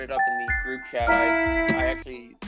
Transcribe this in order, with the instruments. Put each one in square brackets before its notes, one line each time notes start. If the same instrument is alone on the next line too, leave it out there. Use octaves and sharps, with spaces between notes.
[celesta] G5 A6
F#6 A6 C7
[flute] E4 [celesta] F5 A#5 F6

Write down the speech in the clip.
it up in the group chat, I, I actually